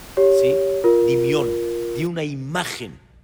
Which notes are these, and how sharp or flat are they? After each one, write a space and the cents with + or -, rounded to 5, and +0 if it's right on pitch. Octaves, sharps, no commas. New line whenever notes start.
G4 +0 C#5 +10
F4 +0 A#4 +10